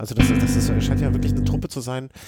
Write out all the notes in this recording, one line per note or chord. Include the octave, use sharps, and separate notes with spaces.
G1 F#2 B3 C4